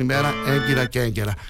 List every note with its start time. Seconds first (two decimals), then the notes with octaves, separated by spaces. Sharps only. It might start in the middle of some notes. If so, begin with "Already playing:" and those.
0.13 A2 D5 C6
0.48 F#5 A6